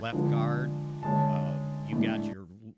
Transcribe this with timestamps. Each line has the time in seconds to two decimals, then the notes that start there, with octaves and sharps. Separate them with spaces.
0.13 D3 F3 G#3 D4
1.03 D3 G#3 C#4 A5
1.93 A2 G#3 D4